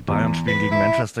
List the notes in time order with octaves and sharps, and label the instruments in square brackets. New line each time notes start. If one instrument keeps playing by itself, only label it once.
[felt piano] E2
[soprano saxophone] B4
E4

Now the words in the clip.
Bayern spielen gegen Manchester